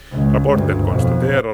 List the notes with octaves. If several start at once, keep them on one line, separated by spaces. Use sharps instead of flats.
C#2
D2 G2
B1 F2